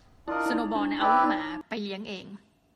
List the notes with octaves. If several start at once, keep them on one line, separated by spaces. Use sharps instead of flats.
D4 E4 F4 A#4 D#5
E4
D#4
D4
C4 D#4 E4 G4 B4 D5
D#4